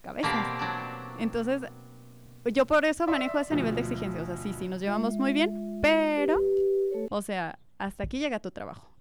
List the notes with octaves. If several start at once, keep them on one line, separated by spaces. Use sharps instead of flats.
B2 A#3 C4 D4 G4
F#3 D4
D5 E5 C6
D2 B2 F3
G#3 F4 E5
G4 B4
A3 A4 C#5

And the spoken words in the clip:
cabezas. Entonces, yo por eso manejo ese nivel de exigencia. O sea, sí, sí, nos llevamos muy bien, pero, o sea, hasta aquí llega tu trabajo.